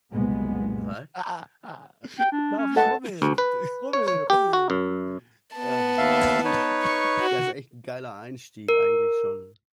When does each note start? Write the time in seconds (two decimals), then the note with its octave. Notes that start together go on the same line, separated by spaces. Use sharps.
0.12 F#1 C2 A#2 G#3 B3
2.20 G5
2.32 D4
2.58 C#4
2.76 A4 D#5 F#5 A5
3.22 D2
3.38 B4
3.93 C#5
4.08 C#5
4.30 G4
4.53 F#4
4.70 F#2
5.57 B3 A5
5.98 D#2 E5 F5
6.45 D#4 B4 C#5
6.82 C#6
7.20 F#4
8.69 A#4